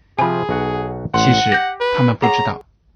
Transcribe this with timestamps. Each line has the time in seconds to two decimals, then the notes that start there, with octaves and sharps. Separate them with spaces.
0.19 C3 F3 G#4 G#5 B5
0.49 B1 F#4 F#5
1.14 A1 F#5 C6
1.52 G4 G6 A#6
1.80 B4
2.22 G#4 C#5 F#5 A#5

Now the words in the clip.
其实他们不知道，